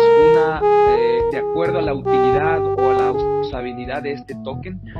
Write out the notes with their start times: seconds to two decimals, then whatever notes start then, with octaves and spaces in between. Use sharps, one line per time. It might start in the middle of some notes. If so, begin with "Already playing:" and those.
Already playing: A#4
0.61 G#4
0.97 A#4
1.33 G#4
2.05 G4
2.41 G4
2.77 G4
3.14 G#4